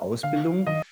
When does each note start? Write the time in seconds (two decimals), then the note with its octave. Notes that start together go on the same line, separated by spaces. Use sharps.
0.23 D3 F5
0.67 D#3 D#5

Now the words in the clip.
Ausbildung